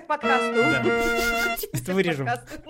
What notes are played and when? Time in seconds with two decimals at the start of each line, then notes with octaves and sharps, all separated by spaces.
0.23 A#3 E5
0.55 F5
0.85 A#3 F5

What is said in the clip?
к подкасту. Да. Вырежем.